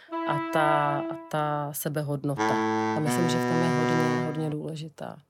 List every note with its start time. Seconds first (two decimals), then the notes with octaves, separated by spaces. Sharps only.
0.11 E4
2.38 A2
3.06 B2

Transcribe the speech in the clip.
a ta, a ta sebehodnota. Ta myslím, že v tom je hodně, hodně důležitá.